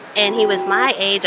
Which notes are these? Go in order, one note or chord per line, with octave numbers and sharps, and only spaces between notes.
F#3 A3 C4 E4 A4
G4
G4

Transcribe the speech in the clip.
and he was my age.